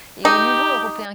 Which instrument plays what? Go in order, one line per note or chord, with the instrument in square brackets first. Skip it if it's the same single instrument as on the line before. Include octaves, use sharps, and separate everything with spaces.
[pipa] D#4 [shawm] G4